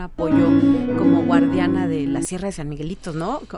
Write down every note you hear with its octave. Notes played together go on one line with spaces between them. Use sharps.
D#4
G#2 E3 C#4
C#4
C#4
B3
G#2 E3 B3
C#4
B3
C#4
G#2 E3
E3